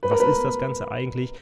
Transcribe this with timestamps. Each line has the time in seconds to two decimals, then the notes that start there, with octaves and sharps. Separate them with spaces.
0.03 B4
0.11 A#4
0.20 B4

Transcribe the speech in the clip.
Was ist das Ganze eigentlich?